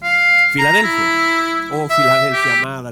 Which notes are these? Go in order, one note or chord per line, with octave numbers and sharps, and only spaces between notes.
F5
A#5
E4
E5
G4